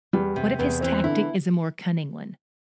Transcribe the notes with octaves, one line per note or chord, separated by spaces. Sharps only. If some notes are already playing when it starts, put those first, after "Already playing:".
E2 G3
C3
E2 B3
E3 C4
D3 E4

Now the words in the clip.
What if his tactic is a more cunning one?